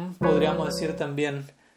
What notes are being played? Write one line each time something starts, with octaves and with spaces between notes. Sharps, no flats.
C#2 F3 B4 C#5